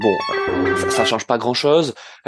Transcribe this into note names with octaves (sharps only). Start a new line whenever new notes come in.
A5
C#6
G4
F#2
G4
E5